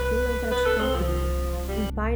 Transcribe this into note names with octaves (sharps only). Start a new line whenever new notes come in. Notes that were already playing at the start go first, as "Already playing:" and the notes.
Already playing: B4
B4
A4
C4
F3
G3